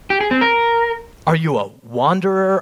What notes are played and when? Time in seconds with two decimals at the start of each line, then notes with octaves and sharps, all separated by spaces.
0.10 G4
0.21 G#4
0.31 C4
0.41 A#4